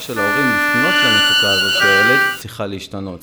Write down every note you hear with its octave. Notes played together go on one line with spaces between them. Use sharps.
D4
F6 F#6
G4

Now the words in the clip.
של ההורים לפנות למצוקה הזאת של הילד צריכה להשתנות.